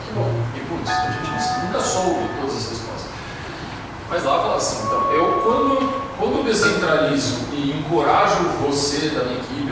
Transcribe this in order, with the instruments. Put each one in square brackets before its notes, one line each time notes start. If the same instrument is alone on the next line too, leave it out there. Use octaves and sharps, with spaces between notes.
[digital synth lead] A#2
[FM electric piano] F#5 A5 D#6 G#6 A6
[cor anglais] C#5
[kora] E3 C#4 [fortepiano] F6